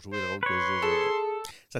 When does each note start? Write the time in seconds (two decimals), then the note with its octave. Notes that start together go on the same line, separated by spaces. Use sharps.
0.12 C5
0.43 B4 C#5 C6
0.82 G#4 A4